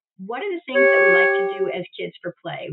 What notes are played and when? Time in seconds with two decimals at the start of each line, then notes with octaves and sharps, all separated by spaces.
0.75 G4 C#5